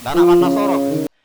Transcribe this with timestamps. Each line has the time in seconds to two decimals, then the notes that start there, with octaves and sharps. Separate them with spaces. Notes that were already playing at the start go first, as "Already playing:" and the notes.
0.14 F3
0.40 C#3
0.91 D#3